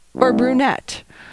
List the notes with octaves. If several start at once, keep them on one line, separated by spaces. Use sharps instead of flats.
C2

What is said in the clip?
or brunette.